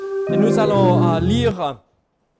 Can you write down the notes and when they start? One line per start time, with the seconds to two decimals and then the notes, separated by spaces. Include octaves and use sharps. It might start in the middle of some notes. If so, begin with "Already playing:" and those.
Already playing: G4
0.27 D#3 G#3 C4 F4 D#5
0.39 D5
0.50 C5
0.62 B4
0.73 B2 G3 D4 F4 G#4
1.18 F2 C3 F3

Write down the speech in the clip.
Et nous allons euh, lire euh,